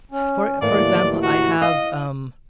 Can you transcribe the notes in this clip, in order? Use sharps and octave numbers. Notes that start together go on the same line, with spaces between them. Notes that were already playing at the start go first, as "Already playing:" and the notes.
C#4
D#2 A2 E3 A#3 D5
F#4
D#5 F5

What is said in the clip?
for for example, I have um,